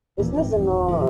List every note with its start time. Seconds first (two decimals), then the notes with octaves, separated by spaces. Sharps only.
0.18 D#1 A#2 E3 F3
0.39 G#2 C4
0.54 F#1 E2 G#2
0.68 D#1
0.88 A2 D#3 F3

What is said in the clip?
es nezinu,